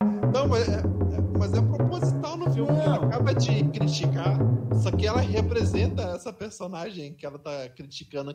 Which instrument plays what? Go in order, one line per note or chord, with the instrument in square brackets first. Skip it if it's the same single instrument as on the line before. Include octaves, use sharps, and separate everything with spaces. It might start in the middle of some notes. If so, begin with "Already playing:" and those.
[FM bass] G#3
B2
F#2
F2
F#2
F2
F#2
F#2
G#2
A2
B2
C#3
C#3
D3
D3
B2
A2
B2
C#3
D3
D3
C#3
C#3
A2
B2
A2
F2
F#2
F2
F#2
F2
F#2